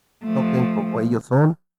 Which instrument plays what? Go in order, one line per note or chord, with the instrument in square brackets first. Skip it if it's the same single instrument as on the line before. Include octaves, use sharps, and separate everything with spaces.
[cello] F3 A3